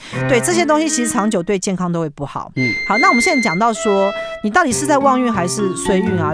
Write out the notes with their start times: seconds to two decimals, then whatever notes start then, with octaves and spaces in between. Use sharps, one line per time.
0.13 C3
0.53 A3
0.87 D#4
2.58 C7
2.94 C7
3.77 E5
4.71 C3
5.01 A3 A#3 D6
5.34 C3
5.59 C#4 F4
5.85 F#3 F#4 A5
6.06 G#2 F#4